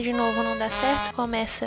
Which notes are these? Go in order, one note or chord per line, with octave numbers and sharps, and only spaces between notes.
C#5
G#3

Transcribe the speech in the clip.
de novo, não dá certo, começa